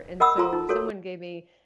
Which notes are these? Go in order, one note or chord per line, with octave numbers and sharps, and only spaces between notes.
A#4 D#5 F#5 B5 D#6 E6
F4 A4 A#5 C6
D#4
F#4 A4 A#4 C#5